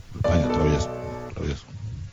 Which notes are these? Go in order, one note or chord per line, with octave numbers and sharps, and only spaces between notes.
B1 D5
B2
A4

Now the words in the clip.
España, travieso, travieso.